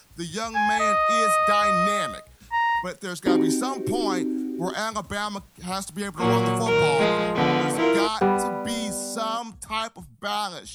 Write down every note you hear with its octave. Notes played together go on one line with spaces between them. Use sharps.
G#5
D#5
A#5
C4 D#4 F#4 G4
A#2 F#3 A#3
D#3 A#4
F3 G#3
D3 F3 B3
E4 F4 A#4
G3 B3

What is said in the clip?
the young man is dynamic. But there's got to be some point where Alabama has to be able to run the football. There's got to be some type of balance.